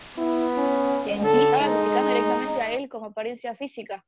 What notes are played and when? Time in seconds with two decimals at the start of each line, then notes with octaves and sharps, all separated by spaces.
0.18 B3 E4
0.58 C#4
1.23 D3 A4
1.61 G#3 D#4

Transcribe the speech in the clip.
Enti- estaba criticando directamente a él como apariencia física.